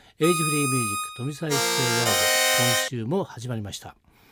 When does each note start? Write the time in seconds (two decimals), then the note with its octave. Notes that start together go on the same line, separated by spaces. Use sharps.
0.23 D#6
1.50 F3 A#3
2.05 C4 D#5 F#5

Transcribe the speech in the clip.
エイジフリーミュージック富澤一誠ワールド。今週も始まりました。